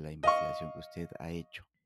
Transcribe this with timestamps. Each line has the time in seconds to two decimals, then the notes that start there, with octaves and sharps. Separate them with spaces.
0.23 D#5 F5 C#6